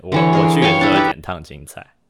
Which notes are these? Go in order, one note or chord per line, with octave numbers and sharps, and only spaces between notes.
D3 E3 C#5
G#4 A#4 C6
C#5 F5 G5
D4 E4
D#4 G4 B4